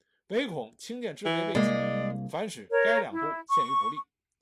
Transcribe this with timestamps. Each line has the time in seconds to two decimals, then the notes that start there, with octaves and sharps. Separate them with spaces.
1.26 E3
1.55 C2 G#3 A#3 D5
2.70 A#4 C#5
3.11 E4
3.49 C#6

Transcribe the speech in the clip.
唯恐青涧之围未解，反使该两部陷于不利。